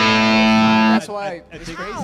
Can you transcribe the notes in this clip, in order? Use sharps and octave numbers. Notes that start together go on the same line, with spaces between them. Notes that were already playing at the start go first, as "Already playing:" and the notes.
Already playing: A2